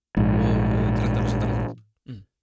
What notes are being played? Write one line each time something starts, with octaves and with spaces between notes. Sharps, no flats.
A#1 G#2